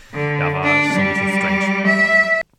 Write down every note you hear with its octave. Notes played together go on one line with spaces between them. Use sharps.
D3
D4
G3
E5